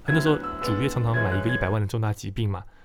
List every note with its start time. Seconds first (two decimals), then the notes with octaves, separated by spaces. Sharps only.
0.08 D2 D3 F#3 B3 E4 G#6
0.26 F#6
0.44 E6
0.61 A2 G#3 B3 D4 E6
1.14 F#2 E3 G#3 C#4 E4 G#6
1.31 F#6
1.49 G#6